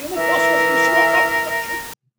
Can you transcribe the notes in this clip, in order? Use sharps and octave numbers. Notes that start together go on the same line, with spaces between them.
E3 A#4 E5